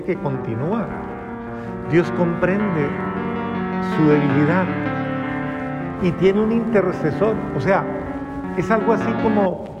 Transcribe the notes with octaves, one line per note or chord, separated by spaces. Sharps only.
G3
B2
G3
A#3
C2
A#3
A#3
A#2
F#3
F#3
A#2
A#2
D3
G2
F#3
G2
A#3
A#3
F#3
F#3
A3
C#4
A2
A2
D3
C4
C4
D3
D3
C4
F3
A3
A3
D2
F3
D3
C4
D3
G3
G3
C4
D3
C#4
C#4
F#3
F#3
C#4
A#2
C#4